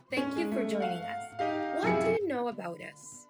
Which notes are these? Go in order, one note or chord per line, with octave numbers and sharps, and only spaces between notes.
C#4
G#3
A3
F5 F#5
D#4 G4 F5
F#2 C3 F3 E4 G#4 C#7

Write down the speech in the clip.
Thank you for joining us. What do you know about us?